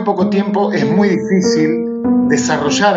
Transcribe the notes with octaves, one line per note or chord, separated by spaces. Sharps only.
G#3
A3
A#3
B3
C4